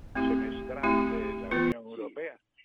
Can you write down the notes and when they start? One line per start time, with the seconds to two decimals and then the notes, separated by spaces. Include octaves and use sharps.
0.15 A3 C4 E4 G4
0.83 A3 C4 E4 G4
1.51 E3 B3 F4 B4